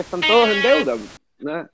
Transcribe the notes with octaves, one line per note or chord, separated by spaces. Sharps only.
D#4
D4
C#4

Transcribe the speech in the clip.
están todos en deuda, ¿no?